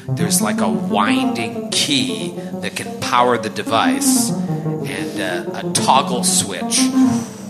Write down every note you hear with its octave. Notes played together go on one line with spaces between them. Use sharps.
C3
F3
F#3
A3
A3
F#3
A3
C4
C4
A#3
A#3
A3
F#3
C#3
C3
A3
F3
F#3
F#3
A#3
C4
C#4
C#4
C#4
C4
C#4
C4
A#3
F3
F#3
D#3
D#3
C#3
D#3
D#3
F3
F#3
F3
A3
F#3
F#3
F#3
A#3
C4
C4
A#3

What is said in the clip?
there's like a winding key that can power the device and uh, a toggle switch